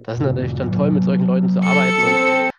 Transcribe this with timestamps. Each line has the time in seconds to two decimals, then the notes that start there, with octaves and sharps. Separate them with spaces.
0.17 A2 C3
0.64 C3 F#3
1.63 A4 C#7
2.03 C4